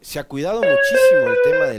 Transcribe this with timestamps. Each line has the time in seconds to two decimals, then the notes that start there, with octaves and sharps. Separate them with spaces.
0.63 C#5
0.94 C5
1.26 B4
1.53 C5